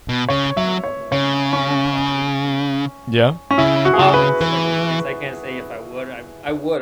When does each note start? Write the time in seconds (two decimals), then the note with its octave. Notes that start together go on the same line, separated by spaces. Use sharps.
0.09 B2
0.29 C#3 C#5
0.57 F#3 E5
0.84 C#5
1.12 C#3 C#5
1.53 C#4
3.51 C#4
3.58 C#3 E4
3.85 F#4
3.93 G#4
3.99 C#3 F#4
4.14 B4
4.41 E3 B4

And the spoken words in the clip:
for a couple years, probably, depending. Yeah. Yeah, all the circumstance. I can't say if I would. I I would.